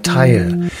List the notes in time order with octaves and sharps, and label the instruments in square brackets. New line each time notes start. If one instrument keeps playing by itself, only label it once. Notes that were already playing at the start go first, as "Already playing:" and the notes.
[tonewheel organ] F3